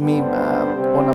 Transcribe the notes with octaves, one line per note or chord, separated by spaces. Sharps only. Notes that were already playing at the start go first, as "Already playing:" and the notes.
Already playing: G2 D3 G3 B3
C5
C3 G3 C4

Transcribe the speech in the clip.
me um, on a